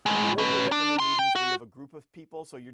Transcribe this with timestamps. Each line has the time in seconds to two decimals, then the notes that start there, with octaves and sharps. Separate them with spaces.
0.06 A2 G#3
0.38 C#4 B4
0.72 D4
1.00 E4 C6
1.19 G5
1.35 F#4